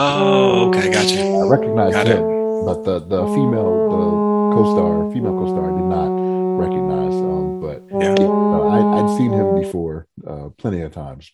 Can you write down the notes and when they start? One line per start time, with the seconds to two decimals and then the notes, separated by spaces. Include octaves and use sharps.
0.15 G3
0.49 F#3
0.83 F#3
1.16 G3
1.50 A3
3.19 G#3
3.53 A3
3.86 G#3
5.22 F#3
7.93 G3
8.26 G#3
8.59 G#3
9.27 G3